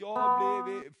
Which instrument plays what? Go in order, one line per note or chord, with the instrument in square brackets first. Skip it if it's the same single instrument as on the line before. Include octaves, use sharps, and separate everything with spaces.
[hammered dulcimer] B3